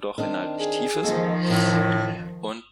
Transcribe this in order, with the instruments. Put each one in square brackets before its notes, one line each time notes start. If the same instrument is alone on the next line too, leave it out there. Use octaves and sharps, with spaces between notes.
[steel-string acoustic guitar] D#3 C4 D4
[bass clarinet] G#4
[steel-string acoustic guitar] D#2 G#3 A4 [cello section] D#3 F3
[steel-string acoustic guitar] F2 [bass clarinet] A2